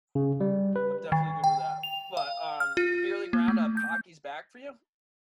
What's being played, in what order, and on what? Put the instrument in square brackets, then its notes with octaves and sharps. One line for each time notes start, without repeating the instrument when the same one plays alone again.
[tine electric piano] C#3
G3
B4
[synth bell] D#3
G5
F7
F5
F6
F4
A#3
A3
G6